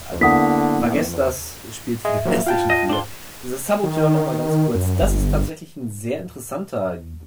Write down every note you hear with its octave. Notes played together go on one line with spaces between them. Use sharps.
D3 A#3 B3 E4 F#5 D#6 B6
G#4 D#5 E5
F3 F#3 A#3
F4 F5 G5 A5
D#5
D4 C6
D#3
F#2
G1